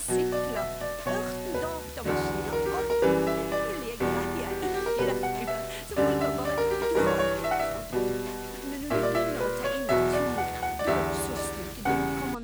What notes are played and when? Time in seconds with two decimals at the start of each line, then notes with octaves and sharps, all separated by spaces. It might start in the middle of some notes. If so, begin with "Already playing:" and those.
0.08 B2 F#3
0.32 D5
0.56 E5
0.81 D5
1.06 B2 F#3 C#5
1.54 B4
2.04 E2 D3 F#3
2.53 A#4
2.66 G4
2.77 A#4
2.90 A#4
3.02 F#2 E3 G3 B4
3.27 E5
3.52 D5
4.00 E2 B2 G3
4.50 G4
4.62 F#4
4.74 G4
4.86 A#4
4.99 B2 G3 B4
5.23 F#5
5.47 E5
5.96 F#2 D3 G3 D5
6.21 E5
6.45 D5
6.58 A#4
6.71 G4
6.82 A#4
6.95 G2 E3 G3 A#4
7.06 C#5
7.19 C#5
7.44 E5
7.51 F#5
7.59 E5
7.92 B2 G3
8.90 A#2 G3 E5
9.03 D5
9.15 E5
9.40 B4
9.64 C#5
9.89 E2 B2 F#3 E5
10.13 D5
10.38 F#5
10.63 F#5
10.79 D5
10.87 E2 D3 G3 E5
11.37 D5
11.85 E2 C#3 G3 F#5